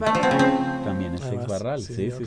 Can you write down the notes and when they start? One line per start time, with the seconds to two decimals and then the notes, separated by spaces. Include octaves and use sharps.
0.06 A3
0.15 F3
0.23 C4
0.31 C#3
0.39 C4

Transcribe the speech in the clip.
Barral. También es Además, Sex Barral, sí, sí, sí, señor.